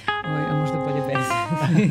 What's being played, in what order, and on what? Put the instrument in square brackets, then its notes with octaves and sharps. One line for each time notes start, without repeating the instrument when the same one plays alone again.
[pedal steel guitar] G#4
[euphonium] C4 [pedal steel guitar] G#4
[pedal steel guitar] G4
F4
D#4